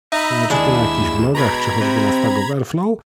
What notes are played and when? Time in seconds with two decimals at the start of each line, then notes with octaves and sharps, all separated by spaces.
0.12 D#4 E5 A#5 B5
0.50 D#2 G#3 D4 E4 G#4 E7
1.35 B2 A#5 B5 G#6
1.80 C3 C4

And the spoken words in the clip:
e, czy to na jakichś blogach, czy choćby na Stack Overflow,